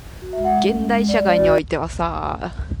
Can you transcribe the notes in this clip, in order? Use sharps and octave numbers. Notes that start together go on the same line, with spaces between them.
F#4
G#3 E5
F#5
G#3
C#4
G#3
G#3
G#3 D5
C#4
F#4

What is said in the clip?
現代社会においてはさ